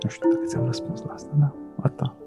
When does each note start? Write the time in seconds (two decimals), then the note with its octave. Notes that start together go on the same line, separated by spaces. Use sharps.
0.22 D4 E4 C5